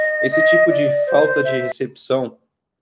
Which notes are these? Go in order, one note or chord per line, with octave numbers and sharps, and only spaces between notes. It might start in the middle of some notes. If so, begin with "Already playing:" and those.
Already playing: D#5
D#5
D5
C5
E5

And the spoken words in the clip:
esse tipo de falta de recepção